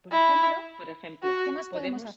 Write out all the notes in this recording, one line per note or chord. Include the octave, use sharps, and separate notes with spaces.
E4
F#4